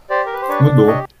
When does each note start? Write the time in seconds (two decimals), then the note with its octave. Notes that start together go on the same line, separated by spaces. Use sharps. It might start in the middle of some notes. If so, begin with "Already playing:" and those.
0.10 G4 C5 D5
0.26 A#4
0.33 B4
0.42 C5
0.49 D4 B4 C#5
0.87 G4 C#5 D#5